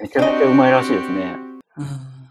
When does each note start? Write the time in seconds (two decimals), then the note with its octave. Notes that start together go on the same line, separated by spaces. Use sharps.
0.19 C4 D4 F#4 G4 D#5